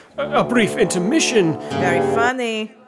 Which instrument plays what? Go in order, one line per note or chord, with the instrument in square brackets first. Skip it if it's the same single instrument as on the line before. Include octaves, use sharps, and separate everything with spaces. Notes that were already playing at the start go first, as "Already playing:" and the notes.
[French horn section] D2
[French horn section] E2 G2 [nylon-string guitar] C#3 A#3 [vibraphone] G#4 F5